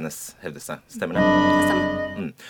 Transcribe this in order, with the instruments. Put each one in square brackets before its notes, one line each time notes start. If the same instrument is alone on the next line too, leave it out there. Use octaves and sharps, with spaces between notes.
[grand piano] F#1 G2 C4 [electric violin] D4 B5 [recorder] D#5